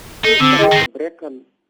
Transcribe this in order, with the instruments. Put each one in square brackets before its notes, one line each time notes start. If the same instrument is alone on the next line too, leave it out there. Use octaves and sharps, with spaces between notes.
[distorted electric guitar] D#4 [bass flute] A4
[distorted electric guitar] D3 [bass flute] C4 [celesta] E6
[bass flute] G#4 [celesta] D#5 G5
[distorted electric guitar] D#3 C4 [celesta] A#6 C7